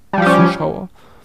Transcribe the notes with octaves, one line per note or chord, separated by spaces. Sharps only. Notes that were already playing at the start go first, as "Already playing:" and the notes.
F3 G3 C#4 G4